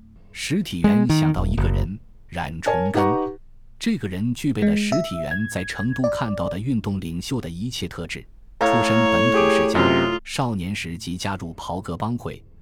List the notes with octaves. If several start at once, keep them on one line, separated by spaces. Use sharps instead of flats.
G#3
D#3
D#1
F#1
A#4 C#5 G#5 A5
D#4 G4 B4 F#5 A#5 C#6
G#3
E5
G#6
D5
A2 A4 C#5 F5 A#5
G4 G#4 D6
F#2 C3 F4 D#5